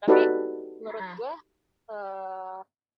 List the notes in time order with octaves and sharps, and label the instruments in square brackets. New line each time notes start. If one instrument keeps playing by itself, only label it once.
[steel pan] D#4 F#4 G4 A4 B4 D5